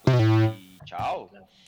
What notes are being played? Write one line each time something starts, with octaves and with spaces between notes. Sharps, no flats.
C3
B2
A2